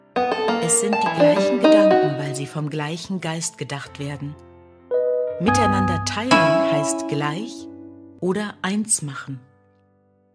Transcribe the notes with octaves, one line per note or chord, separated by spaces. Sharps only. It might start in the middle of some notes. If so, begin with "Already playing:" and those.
B3
A4
A#3
A5
E3
D4
G3
D#4
F#4
B4 D#5
C2 G2 B3 G#5 D#6 G#6
C#4 E4